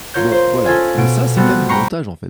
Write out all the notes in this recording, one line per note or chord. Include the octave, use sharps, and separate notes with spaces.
F4 A#4 C#5 G6
C5
C#4 F4 A4 G#5
B2 D7
G3 A3 B3 C4 F#4
G5 A#5 B5 C#6 C7 C#7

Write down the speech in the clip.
Bon, voilà. Mais ça, c'est pas du montage, en fait.